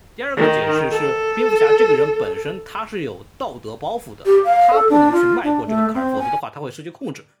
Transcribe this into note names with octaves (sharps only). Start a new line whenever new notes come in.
D#3
A4
G4
F5
A4
D4
F4
D4
A3
C4
G#5